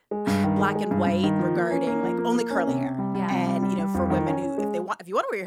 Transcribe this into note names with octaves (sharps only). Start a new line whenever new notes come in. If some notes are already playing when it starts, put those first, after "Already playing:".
G#3
G2
D#3
G#3
G#3
G2
G2
D#3
F3
A#3
C#4
A#3
F3
A#3
A#3
C#4
C3
C3
G3
G3
C3
G3
G3
G3
F2
D#3
C#4
C#4
G#3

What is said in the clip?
black and white regarding like only curly hair. Yeah. And you know, for women who if they want if you want to wear your